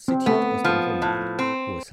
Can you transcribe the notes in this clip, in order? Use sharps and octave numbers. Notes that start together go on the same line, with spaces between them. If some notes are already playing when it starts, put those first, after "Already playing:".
C4
A3 B3
F3
A2
C4